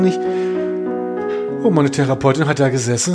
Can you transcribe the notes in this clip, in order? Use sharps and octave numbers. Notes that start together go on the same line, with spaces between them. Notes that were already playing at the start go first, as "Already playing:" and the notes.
Already playing: F#3 B3 D#4 F#4
F#3
D#4
B3
G#4
C#3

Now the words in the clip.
nicht. Und meine Therapeutin hat da gesessen